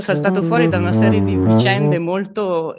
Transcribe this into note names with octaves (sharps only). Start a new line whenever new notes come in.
D3
F#3
E3
E3
G2
A2
G2
F#2
A2
B2
D3